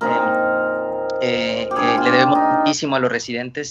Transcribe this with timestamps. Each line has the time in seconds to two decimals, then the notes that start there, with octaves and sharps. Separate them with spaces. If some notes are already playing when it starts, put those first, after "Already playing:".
0.01 A#2 F3 C4 D#4 A#4
1.71 G4
1.76 A#2 G3 D4 G#4
1.97 F4
2.06 G4
2.35 D#4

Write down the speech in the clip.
Em, eh, eh, le debemos muchísimo a los residentes.